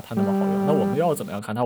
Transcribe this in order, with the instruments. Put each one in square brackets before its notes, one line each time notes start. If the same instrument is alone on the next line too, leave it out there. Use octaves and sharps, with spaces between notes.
[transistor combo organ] G3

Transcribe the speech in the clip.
它那么好用，那我们要怎么样看它？